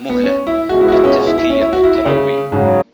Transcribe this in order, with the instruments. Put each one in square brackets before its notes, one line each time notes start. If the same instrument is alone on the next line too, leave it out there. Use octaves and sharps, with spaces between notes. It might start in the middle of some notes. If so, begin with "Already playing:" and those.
[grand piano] B3
C#4
E4
[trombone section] C#2 B2 G#3 [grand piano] F#4
[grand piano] E4
F#4
E4
C#4
E4
E4
C#4
E4
F#4
E4
E4
C#3
[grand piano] G#2 [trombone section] C#3 F#3